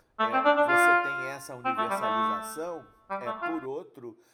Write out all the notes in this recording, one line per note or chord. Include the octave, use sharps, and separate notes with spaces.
A3
C4
D4
D4
F4
C4
A3
G3
A3
G3
A3
F4